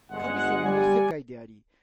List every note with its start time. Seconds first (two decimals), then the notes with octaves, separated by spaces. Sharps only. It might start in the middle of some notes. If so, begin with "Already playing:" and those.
0.11 G1 G#3 F#5
0.64 G3 D5 G#5